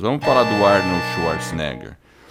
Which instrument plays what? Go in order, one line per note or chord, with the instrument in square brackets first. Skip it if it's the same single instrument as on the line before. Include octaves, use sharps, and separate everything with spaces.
[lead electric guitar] B1 [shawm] D4 [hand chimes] A#4 D#5 G#5 [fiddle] A5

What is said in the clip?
Vamos falar do Arnold Schwarzenegger.